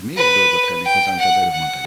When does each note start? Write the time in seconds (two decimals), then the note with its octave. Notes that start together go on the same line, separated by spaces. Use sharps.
0.17 B4
0.84 G5
1.19 F#5
1.54 F#5